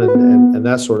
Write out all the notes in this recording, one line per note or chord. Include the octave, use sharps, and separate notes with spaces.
F#4
B4
B3